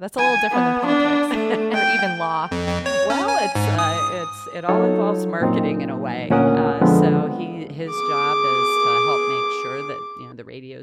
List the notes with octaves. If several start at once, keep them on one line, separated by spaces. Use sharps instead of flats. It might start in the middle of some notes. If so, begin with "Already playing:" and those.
G#5
B3
D4
A3
G5
F2
F2
C#5
C#4
G#5
G#2
D#6
F#3 D#4 F4 A4 C#5
F#2 A#2 C4 D#4
D2 A#2 C#4 A#4 F#5 D#6
F2 D3 F3 G#3 B3 C4
G#4 D6